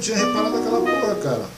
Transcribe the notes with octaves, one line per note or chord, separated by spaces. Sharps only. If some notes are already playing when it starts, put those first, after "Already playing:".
B3 D5
D#4
F#4
F4
F#4
F4 D#5
G#4